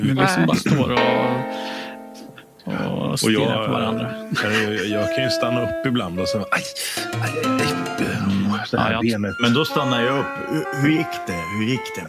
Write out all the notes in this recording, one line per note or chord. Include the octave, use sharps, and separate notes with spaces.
A3 C4 D#4 A4 A#4 A#5
A3
B3
E4
C#5
F4
A#2
D#5
C4
D3
F3
F5
C3
F6
C#4
G4
F4
C6
A4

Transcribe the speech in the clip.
vi, liksom bara står och, och och jag, på varandra. Jag, jag, jag kan ju stanna upp ibland och så... Aj, aj, aj, aj. Oh, det här Ja, benet. Men då stannar jag upp. Hur, hur gick det? Hur gick det